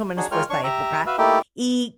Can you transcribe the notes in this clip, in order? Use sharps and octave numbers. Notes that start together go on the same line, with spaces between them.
D4 D#4 F#4 G#4 C#5
G#3 F4 A#4 C#5 G5 F6
D4 C#5 C#6
G4 E5 A#5
F#4 B4 E5 F5
A3 A#3 D#4 E4 G4 G5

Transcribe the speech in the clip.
o menos fue esta época. Y